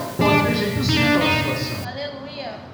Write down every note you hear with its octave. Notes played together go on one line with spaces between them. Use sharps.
D4
D#4
D4
D#4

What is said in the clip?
pode ter jeito sim aquela situação. Aleluia.